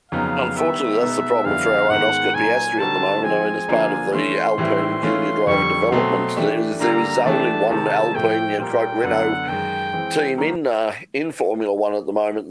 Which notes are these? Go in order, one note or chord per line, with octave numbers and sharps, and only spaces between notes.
F2 C#3 F#3 B3 D#4 F5
D#3 G3 B3 E5
B2 G#3 B3 D#4
F2 D3 G3 B3 E4 F5
G#2 D#3 G#3 B3 F#5
A#2 F#3 A#3 D#4 G#5
D3 G3 C4 D#4 F#4 A5
F3 G#3 C4 G#5
D3 F3 A#3 D4 F4
E3 A3 C#4 C6
A2 E3 G3 C4 E4
E3 A3 C#4 F4
F2 D3 G3 C#6
B2 F#3 A3 C4 C6
E3 A3 D4 G4
D3 G3 A#3 A#5
E3 A3 D4 G4 A5
C3 D#3 G#3 A5
A2 F3 A3 G5
A#2 G3 A#3 G5
F#2 D3 F#3 B3 F#5
F#2 D#3 G#3 G5
E3 G#3 C4
D#3 F#3 A#3 D#4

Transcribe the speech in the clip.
Unfortunately, that's the problem for our own Oscar Piastri at the moment. I mean, as part of the Alpine junior driver development, there is, there is only one Alpine, you know, quote, Renault team in uh, in Formula One at the moment.